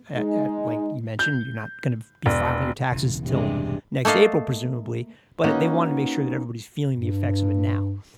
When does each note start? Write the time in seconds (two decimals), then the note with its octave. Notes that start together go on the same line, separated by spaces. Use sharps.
0.17 G#3 D#4
1.19 G6
2.26 E1
2.92 E1 C#3 E3
3.25 G2 C3 G#3
4.05 A3 A#3 A4 D#5 F5
5.44 A#3 C#4 D#4 F#4 B4 F#5
6.93 G2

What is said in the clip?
uh, uh, like you mentioned, you're not going to be filing your taxes till next April, presumably. But they wanted to make sure that everybody's feeling the effects of it now.